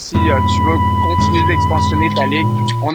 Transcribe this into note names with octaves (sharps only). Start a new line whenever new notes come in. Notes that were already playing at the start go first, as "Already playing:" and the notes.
F2 G#2 B2 F3 B5
G#2 D3 G#3
A#2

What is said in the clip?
si euh, tu veux continuer d'expansionner ta ligue. On